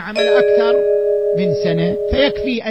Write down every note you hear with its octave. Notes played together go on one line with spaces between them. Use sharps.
G#4 D5 D#5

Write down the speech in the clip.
عمله أكثر من سنة فيكفي